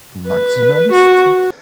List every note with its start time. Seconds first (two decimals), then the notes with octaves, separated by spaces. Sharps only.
0.28 B4
0.92 F#4